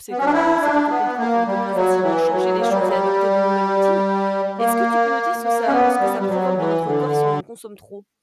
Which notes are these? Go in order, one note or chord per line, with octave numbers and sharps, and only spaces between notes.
B3
C#4
D4
E4
D4
B3
A#3
G3
F#3
E3
F#3
A#3
G3
F#3
G3
A#3
A#3
C#4
B3
G3
G3
F#3
E3
D3